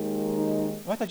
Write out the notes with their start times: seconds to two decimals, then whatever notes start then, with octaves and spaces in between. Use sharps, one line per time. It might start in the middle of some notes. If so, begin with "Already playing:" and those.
Already playing: D#2 D#3 G#3
0.34 D#4